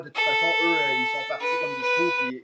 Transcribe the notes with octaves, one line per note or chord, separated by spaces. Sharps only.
A4
B4
B4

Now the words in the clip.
De toute façon, eux, euh, ils sont partis comme des fous. Puis